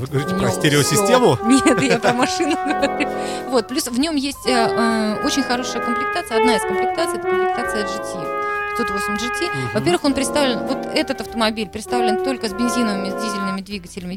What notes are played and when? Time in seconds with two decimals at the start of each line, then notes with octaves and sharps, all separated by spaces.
0.13 F#2 C#3 E3 A3 G4
0.75 G#4
1.37 G4
1.99 F#4
2.60 A2 E3 G#3 C4 D#4
4.46 G4
5.07 G#2 E3 G3 B3 D#4 G#4
5.69 G#4
6.31 A4
6.62 F#4
6.93 F4
7.23 F#4
7.54 E3 A3 C#4 F4 G4
8.16 G#4
10.02 E3 G3 A#3 C#4 F4
10.64 G4
11.87 F#4
12.49 E2 C#3 F#3 B3 F4
13.11 F4